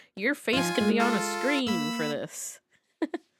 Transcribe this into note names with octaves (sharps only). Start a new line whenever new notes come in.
F3 D#4 F4 G#5
G#3
F4 A4
A#3 B5 E6